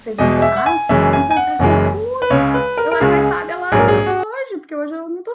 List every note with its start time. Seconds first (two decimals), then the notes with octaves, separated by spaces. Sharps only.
0.18 E2 B2 G#3 D#5
0.42 E5
0.56 F#5
0.66 G#5
0.89 F#1 F#2 E3 G#3 E5
1.13 G#5
1.31 G#5
1.37 F#5
1.59 F#1 F#2 E3 G#3
2.22 B4
2.30 C#2 C#3 G#3 C#5
2.54 B4
2.77 A#4
2.92 A#4
3.00 C#2 C#3 G#3 G#4
3.72 A#1 G#2 F#3 G#4
3.79 A#4
3.88 G#4
4.06 F#4